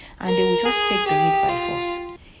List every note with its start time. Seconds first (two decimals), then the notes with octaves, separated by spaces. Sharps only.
0.25 A#4
0.65 G#4
1.07 G4
1.48 F4